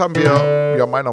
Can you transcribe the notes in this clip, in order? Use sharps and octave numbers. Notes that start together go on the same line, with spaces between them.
E3
C#3
D3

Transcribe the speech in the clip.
haben wir ja meiner